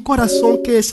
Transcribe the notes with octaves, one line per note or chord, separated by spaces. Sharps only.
C#4 F#4 G4 C#5 D5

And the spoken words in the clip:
corazón que es